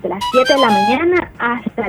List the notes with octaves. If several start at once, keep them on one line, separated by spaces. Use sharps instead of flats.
B5
E6
G6
C6
G#5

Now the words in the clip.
de las 7 de la mañana hasta